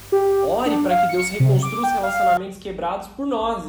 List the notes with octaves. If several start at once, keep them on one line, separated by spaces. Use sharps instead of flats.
G4
D4
F5
C#7
C3
D6
G5
F5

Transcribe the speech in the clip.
Ore para que Deus reconstrua os relacionamentos quebrados por nós.